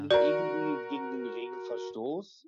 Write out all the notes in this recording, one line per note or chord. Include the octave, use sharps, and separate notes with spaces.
F#4 A#4 D5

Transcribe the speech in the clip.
nicht irgendwie gegen den Regelverstoß,